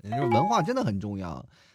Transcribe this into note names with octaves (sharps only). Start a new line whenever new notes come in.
F5
F4
G#5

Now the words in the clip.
你说文化真的很重要。